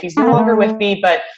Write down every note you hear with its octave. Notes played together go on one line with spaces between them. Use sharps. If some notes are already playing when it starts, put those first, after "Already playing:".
D4
B3
C4
D3
A3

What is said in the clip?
He's no longer with me, but